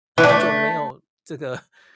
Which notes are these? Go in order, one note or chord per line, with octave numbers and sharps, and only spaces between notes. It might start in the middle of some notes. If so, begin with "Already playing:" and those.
E3
D4
A3